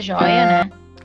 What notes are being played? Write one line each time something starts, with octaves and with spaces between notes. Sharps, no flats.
F3 F5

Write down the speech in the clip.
joia, né?